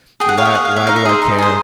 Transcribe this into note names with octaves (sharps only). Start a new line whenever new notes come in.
G#4 G5
F#5
C#5 F5
E5
G#4 F#5
F5
C#5 E5
D#4 F5
E5
G#4 C5
D#4
G#4 C5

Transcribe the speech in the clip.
Why why do I care?